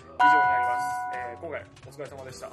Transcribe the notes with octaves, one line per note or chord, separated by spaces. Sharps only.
F#5 B5 F#6